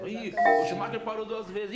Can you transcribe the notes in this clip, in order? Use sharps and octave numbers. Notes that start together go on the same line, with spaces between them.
F5
D4 F4 A#4 E5 G5